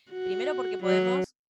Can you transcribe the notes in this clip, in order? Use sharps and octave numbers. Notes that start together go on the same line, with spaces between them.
F#4
F#3